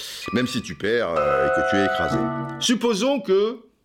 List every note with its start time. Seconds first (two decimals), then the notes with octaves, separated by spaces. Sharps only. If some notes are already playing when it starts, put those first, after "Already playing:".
0.22 D6 B6 D#7
1.16 C5 E5 F#5 D#6 E6
2.11 C#3 A#3 D4 E4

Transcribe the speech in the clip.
même si tu perds euh, et que tu es écrasé. Supposons que,